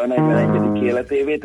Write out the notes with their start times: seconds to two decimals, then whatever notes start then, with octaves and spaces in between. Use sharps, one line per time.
0.17 D#3
0.33 G#2
0.49 G#2